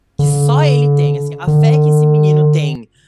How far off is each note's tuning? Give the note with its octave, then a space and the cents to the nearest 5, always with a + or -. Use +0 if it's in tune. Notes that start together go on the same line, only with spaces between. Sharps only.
D3 -40
D3 +45